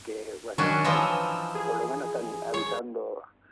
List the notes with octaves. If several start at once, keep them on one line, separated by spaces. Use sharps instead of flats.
D#3 F#3 C#4 D4
E3 F3 D#4 E6
G#4
C#5